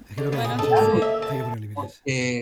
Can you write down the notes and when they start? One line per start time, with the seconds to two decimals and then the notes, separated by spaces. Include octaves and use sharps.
0.18 D3
0.32 B3
0.44 G#4
0.59 A4
0.77 A#3
1.02 E5
1.22 A5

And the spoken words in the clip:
Es que lo que decimos, Hay que poner límites.